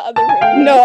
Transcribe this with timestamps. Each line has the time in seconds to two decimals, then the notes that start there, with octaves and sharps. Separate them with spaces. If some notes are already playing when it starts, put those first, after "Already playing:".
0.16 A5
0.29 G#5
0.41 A3 F5 G5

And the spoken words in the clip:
other room. because No,